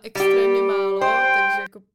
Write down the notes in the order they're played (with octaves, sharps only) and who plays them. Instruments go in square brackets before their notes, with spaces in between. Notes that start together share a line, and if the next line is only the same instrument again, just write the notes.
[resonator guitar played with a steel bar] G3 G4
[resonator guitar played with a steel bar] C5 [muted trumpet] G5